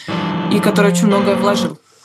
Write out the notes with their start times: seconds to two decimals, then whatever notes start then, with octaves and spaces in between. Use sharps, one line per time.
0.08 E3 F3 G3 D4
0.75 F3
1.11 F#3 A#3 C#4 G4 B4 C5